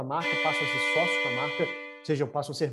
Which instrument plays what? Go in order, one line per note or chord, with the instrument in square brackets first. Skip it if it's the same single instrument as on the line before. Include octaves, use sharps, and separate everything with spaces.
[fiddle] D4 B4